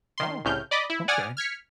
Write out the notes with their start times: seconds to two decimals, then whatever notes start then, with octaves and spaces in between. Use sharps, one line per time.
0.18 D#3 C6
0.45 C2 A2 C#3 F6 G6
0.71 D5 D#5 B5 D6
0.90 E4
1.08 D5 F#5 G#5 D#6 F6
1.37 F6 G#6 B6 C#7